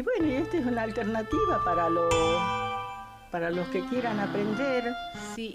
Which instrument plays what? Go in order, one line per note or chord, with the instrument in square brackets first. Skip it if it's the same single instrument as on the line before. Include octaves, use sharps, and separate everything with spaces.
[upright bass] A#1 [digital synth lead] A4
[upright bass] A#2 [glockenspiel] D6
[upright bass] A2 [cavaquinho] B4 [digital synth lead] G5 [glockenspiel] D7 E7 G7
[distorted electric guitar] C4
C3 E3
F5
G#3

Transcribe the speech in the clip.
bueno, y esta es una alternativa para los para los que quieran aprender. Sí,